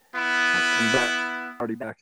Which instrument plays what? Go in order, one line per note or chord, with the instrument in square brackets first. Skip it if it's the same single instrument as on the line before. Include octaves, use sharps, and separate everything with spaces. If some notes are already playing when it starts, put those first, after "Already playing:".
[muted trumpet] B3 [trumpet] E4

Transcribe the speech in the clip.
it. I'm back already back